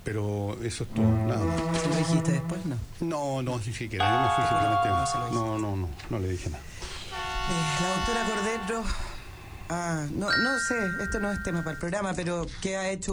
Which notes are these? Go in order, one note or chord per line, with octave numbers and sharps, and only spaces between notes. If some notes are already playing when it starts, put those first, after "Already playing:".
A2
E3
G#4 F5 F#5 A5 C#6
F#4 F5 A5
F6 G6 A#6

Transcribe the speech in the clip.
Pero eso es todo, nada más. ¿Se lo dijiste después? No. No, no, ni siquiera. Yo me fui simplemente. no, no, no, no, no le dije nada. Eh, la doctora Cordero Ah, no, no sé, esto no es tema para el programa, pero ¿qué ha hecho